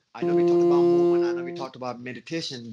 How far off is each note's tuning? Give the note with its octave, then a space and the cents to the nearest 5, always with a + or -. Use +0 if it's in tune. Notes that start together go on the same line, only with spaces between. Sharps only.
F3 -15